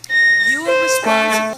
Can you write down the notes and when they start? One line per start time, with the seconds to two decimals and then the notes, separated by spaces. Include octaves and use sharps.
0.11 A#6
0.67 C5
1.04 A3